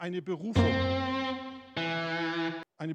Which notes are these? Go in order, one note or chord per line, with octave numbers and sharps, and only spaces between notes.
F#2 A#3 C4
E3